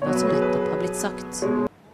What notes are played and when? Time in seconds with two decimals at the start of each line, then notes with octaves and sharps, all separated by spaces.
0.02 B2 F#3 C#5
0.15 B4
0.29 G#4
0.42 B4
1.42 B2 G#3 C#5